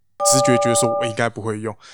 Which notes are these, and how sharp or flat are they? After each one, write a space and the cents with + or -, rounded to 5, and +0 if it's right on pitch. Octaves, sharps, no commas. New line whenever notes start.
D5 -20 G5 +35 D6 +35